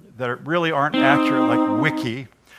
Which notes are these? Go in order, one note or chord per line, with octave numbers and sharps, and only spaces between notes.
C4 D#4